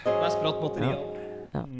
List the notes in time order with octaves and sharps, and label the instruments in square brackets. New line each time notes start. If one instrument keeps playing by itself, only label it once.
[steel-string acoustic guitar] G#2 F#3 C#4 G#4 C5 D#5